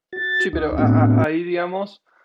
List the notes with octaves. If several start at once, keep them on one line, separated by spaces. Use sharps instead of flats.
F#4 A6
D2 D#4
A2 A3 B3 C4 D4 F#4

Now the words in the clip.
Sí, pero ahí, digamos,